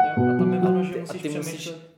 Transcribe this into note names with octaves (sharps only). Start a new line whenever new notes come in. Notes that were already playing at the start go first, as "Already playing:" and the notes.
Already playing: F#5
B2
F#3
F#3